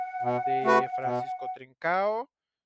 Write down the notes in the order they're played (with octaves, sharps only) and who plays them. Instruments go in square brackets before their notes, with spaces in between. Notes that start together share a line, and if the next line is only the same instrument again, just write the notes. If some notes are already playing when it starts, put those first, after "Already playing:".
Already playing: [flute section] F#5
[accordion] B2
A3 F#4 B4
B2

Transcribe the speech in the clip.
de Francisco Trincao,